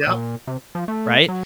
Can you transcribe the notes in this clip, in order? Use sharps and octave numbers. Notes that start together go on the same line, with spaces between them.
A#2
C3
F3
A3
F#3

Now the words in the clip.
Yep. right?